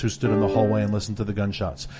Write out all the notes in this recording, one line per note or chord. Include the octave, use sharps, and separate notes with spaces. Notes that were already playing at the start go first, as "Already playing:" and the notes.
D4 G4
C4